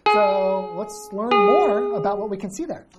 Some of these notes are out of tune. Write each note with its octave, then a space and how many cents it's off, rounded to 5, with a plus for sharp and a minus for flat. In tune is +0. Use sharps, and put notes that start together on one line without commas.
G#4 +20
G#4 -30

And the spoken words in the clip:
So let's learn more about what we can see there.